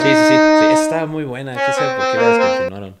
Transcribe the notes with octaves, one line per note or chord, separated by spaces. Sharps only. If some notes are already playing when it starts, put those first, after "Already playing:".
Already playing: D#4
C#4
C4
C4
A#3
C4